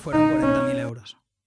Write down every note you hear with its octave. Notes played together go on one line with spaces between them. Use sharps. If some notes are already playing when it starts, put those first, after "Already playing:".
D#4
C#4